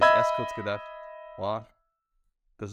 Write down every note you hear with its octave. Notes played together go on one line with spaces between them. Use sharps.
D#5 E5 B5 E6 G#6